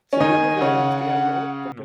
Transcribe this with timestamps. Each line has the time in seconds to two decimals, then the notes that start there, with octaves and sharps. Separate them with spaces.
0.13 C#4
0.20 D#3 D#4 G#5
0.61 C#3 C#4 F#5
1.03 F#5